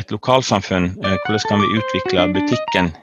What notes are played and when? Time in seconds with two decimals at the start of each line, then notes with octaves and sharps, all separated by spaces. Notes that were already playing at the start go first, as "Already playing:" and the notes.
1.04 D5
1.25 F#5
1.45 A4
1.60 D6
1.77 C5
2.06 F#4
2.18 D4
2.35 D4
2.53 D#5
2.68 A#5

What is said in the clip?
et lokalsamfunn? Eh, hvordan kan vi utvikle butikken